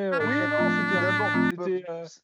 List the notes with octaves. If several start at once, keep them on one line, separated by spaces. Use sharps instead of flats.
C#4
A2 D4
F3 A3 C4 F4
A2
F3 A3 C4 F4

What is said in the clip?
euh, Oui, non, c'était d'abord. C'était, euh,